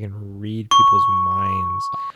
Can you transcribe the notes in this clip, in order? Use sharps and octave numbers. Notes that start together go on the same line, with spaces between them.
C#6